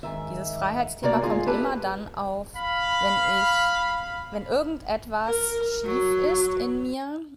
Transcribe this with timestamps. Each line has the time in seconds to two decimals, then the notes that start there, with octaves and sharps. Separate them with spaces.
0.03 G#2 D#3 E5
1.03 A3 A#3 F#4 D5
1.22 D2 G#2 F4 G#4
1.46 E4 G4 A4 B4 A5
2.56 F5 B5
5.26 A#4
5.84 F#3